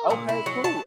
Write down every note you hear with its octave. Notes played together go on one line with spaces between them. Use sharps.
A#2
E4
F#3
A5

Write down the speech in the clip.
up? Okay, cool.